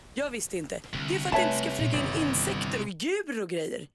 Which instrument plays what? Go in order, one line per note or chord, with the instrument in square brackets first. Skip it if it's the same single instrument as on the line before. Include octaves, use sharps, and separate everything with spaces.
[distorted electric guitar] C2 [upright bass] D3
[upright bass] A3 [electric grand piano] B4 G#5 [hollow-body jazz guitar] C#5 E5 A5
[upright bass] A#2
[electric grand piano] G1 [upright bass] D#3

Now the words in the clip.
Jag visste inte. Det är för att det inte ska flyga in insekter och djur och grejer.